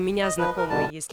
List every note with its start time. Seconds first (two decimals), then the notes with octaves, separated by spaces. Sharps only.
0.22 D#5
0.38 F3 B4
0.57 A#4
0.70 E2 B2 D3 G3 A5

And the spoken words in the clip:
меня знакомые есть